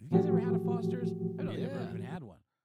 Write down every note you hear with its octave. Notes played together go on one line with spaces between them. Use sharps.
A2 E3 F3 A3 F#4 G4